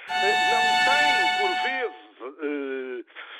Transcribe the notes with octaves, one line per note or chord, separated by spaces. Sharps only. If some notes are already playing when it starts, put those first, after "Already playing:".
F#5 A5